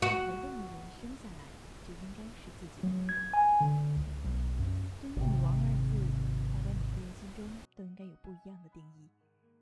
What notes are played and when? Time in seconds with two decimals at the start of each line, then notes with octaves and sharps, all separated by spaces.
0.02 F#4
2.83 F#3
3.09 G#6
3.34 G#5
3.61 D3
3.97 C#2
4.25 B1
4.59 F#2
5.16 G#1 C3